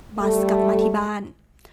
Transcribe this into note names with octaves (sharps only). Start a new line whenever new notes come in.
G3 A3